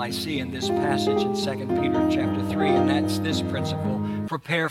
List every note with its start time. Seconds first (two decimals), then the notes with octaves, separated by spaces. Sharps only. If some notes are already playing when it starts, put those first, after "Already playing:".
Already playing: G#2 F4
0.09 F2
0.35 F2
0.62 G#2 G4
0.69 F4
0.76 D#4
0.84 G#2 F4
1.07 G#4
1.16 G#2 G4
1.42 G#2
1.69 F2 F4
1.78 D#4
1.94 F2 D#4
2.23 G2
2.50 G2
2.60 G4
2.68 F4
2.76 G2 D#4
3.03 G2
3.30 F2
3.57 D#3
3.84 G#2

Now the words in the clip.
I see in this passage in 2 Peter chapter 3, and that's this principle prepare